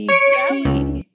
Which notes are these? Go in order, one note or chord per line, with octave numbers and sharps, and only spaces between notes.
C#5 C#7 D7
C#2